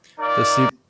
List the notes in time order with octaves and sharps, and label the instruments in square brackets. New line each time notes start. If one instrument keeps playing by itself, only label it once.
[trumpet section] D#4 A#4 D5 F5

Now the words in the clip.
dass sie